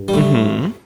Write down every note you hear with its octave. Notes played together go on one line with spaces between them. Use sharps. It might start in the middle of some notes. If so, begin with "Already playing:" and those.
Already playing: G2
G3
A3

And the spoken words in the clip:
Мгм.